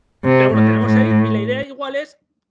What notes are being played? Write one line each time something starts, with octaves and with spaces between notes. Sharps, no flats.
C3
A2
A2